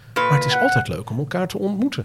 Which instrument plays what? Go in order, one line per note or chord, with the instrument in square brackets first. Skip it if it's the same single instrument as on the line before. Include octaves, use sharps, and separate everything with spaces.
[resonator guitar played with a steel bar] A#2 B4
[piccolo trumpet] F#5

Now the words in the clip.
Maar het is altijd leuk om elkaar te ontmoeten.